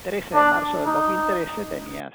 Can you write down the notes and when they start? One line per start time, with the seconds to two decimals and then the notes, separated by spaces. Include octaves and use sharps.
0.34 D4
0.87 D#4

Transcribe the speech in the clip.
13 de marzo del 2013 tenía